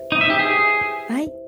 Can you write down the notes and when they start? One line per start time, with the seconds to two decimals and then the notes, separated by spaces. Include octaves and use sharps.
0.12 D#4
0.21 E5
0.30 G4
0.39 G#4